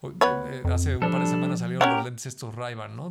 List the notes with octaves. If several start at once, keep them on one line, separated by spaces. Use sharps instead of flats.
B3 B4 C#5
F2
F3 G3 D4 A4
C#4 G4 A#4 C#5 F#5